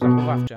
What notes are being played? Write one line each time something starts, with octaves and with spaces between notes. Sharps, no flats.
B2